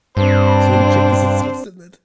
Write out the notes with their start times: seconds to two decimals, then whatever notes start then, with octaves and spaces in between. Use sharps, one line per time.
0.17 G2 C4 D4 C5